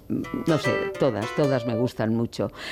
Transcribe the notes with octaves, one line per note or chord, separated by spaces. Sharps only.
E3
G#4 A4 D#5 F5
G3 G4 A4
F3
F4 F#4 A4 B4
D5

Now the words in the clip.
no sé, todas, todas me gustan mucho.